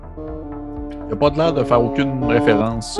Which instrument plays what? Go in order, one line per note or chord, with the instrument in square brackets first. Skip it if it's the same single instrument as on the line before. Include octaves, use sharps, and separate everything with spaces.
[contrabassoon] D#3
D3
C#3
D3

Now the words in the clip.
Il n'a pas de l'air de faire aucune référence